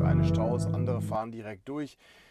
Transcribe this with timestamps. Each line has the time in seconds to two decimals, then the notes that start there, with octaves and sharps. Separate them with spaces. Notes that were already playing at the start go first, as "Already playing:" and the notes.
Already playing: F#1 F#2 C#3 E3
0.39 G#1 G#2